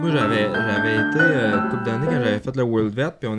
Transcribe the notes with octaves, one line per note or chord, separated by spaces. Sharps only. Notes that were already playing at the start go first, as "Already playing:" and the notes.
Already playing: D4
C3
E6
G3
A3 G6
D4 G6
D3 G6
C4 F#6
A2
E6
G3
G3
B3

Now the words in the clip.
Moi, j'avais, j'avais été une couple d'années quand j'avais fait le World Vet, puis on